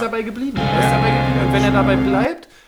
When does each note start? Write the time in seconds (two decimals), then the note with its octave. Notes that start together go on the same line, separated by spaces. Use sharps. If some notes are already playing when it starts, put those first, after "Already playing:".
0.57 C2 D3 F3 G#3 C4 A4 F5 G#5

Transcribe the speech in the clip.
dabei geblieben. Er Ja, ist dabei geblieben. und wenn er dabei dabei. bleibt,